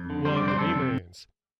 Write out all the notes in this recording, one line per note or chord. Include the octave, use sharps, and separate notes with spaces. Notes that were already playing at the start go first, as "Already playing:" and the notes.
Already playing: F2
D3
G3 C5
D5
F2
C5
F2 A4
C3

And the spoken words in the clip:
won the B mains.